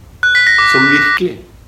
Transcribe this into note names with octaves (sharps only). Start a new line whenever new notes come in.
F#6
B6
A#6
D6